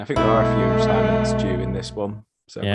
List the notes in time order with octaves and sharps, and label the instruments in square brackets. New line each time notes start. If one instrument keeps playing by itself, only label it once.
[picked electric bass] B1 B2 [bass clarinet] G#3 [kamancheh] A3 [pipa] E4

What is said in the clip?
I think there are a few retirements due in this one, so Yeah.